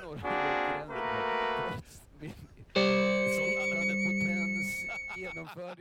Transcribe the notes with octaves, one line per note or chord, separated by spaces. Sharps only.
A#3 C4 D4 F#4 G#4
A3 A#3 F#4 A#4 B4
G3 C5 D5 C#7